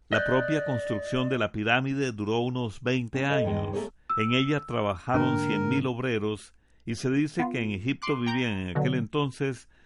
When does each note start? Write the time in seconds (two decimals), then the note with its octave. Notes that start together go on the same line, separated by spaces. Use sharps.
0.13 D5 D#5 F#6 G6
3.14 C#4
3.30 A4 C#5 D#5
3.44 G2 D#3 G#3
3.73 A3 A#3 C4 G#4 A#4 C#5
4.10 E6
5.14 G#2 D3 A#3 D4 A#4
7.39 B3 F4
8.02 C6 D6 F#6
8.26 G5 A#5 G6
8.75 B2 D3 F#3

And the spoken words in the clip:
La propia construcción de la pirámide duró unos veinte años. En ella trabajaron cien mil obreros y se dice que en Egipto vivían en aquel entonces